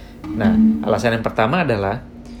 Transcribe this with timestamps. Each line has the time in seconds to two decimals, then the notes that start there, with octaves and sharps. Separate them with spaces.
0.24 D#4
0.34 A3
0.44 A3
0.54 D4